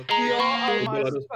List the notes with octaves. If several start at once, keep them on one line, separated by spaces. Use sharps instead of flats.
G#3 A#5
A#3 C#6
G#3 G#4